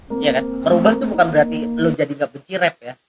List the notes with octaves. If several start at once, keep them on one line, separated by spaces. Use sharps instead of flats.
A#3 C4
A3
A#3
D#4
A#3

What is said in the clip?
Iya kan? Ah. merubah tuh bukan berarti lo jadi nggak benci rap ya?